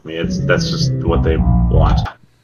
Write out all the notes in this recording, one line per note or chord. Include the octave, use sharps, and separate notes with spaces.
F#3
C#3
E3
C3
B1
D#2
A#1
F1
G#1